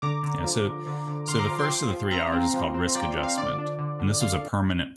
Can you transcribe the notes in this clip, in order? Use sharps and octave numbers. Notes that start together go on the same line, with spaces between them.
D3 A#5 D6
D3
F3
D3
D3
D3
D3 C6 F6
A#5 D6
F3
G5 C6
F3
F3
C4 F5 A#5
C4
F3
C4
F3 D5 G5
F3
F5
D3 D5
D4
D3
D3
D3 F5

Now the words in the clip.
Yeah. So so the first of the three R's is called risk adjustment. And this was a permanent